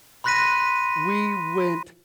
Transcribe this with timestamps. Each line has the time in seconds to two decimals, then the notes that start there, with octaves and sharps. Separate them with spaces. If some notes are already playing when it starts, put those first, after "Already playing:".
0.24 B5 C6 F#6 A#6 B6 D#7